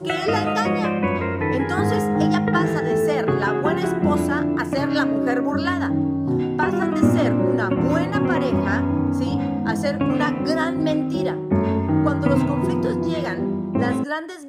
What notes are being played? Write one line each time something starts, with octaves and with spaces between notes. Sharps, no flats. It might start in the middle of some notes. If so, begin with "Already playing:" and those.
Already playing: D#3 F3 F#3
E5 F#5
E5
G#2 D#5 F5
D#5 F5
F3 C#5 D#5
C5 D5
F#2 B4 C#5
A#4 C5
D#3 A4 B4
G#4 A#4
G#2
D#3
A#4
E3 G4 A4
A3
C#3 F#4 G#4
F#4 G#4
F3 F4 G4
E4 F#4
F2 D4 E4
D3
D4
C#3 C#4 D#4
F#3
F#2
D#3
B2
G3 F#4
F4
E4
D#4
A#2 C4 D4
F#3
C#4
E2 C4 D4
B2 C#4
C4
B3 C#4
F#2 B3 C#4
D#3
G#2
E3
D3 C#4
C4
B3
C4
F#3
D#3
F#3
F#2 A3
D#3
C3 B3
C4
B3
F3
E3
G3
A2 C4